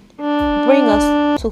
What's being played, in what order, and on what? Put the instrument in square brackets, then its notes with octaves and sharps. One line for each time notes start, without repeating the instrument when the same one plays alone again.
[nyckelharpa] D4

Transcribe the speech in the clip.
Bring us to